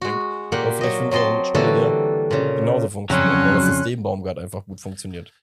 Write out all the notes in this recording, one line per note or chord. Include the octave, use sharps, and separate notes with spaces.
G#3 F#4
A#2 A#3 G4 F#5
F#3 D#5
F#3 C4 D#5 A5 C6
D3 E3 G3 A#3 F#4 A4
A#2 C#3
F2 C#3 F#3 C#4 D4 C6 F#6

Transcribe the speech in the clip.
bringt. Aber vielleicht finden wir auch einen Spieler, der genauso funktioniert, weil das System Baumgart einfach gut funktioniert.